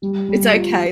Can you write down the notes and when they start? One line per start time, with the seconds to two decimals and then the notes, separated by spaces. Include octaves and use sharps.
0.02 G3
0.28 G3
0.53 F4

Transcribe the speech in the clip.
it's okay.